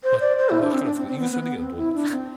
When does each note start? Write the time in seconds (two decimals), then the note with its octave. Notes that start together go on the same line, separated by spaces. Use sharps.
0.04 C5
0.21 D5
0.38 C5
0.50 E4
0.61 D4
0.73 C4
0.84 D4
0.96 C4
1.08 C4
1.19 B3
1.31 B3
1.42 B3
1.60 C4
1.77 E4
1.94 D4
2.12 C4